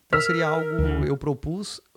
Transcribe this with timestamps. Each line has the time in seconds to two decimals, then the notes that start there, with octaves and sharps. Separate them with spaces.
0.13 A#4 E6 F6 B6
0.78 D2 E3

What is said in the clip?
Então seria algo eu propus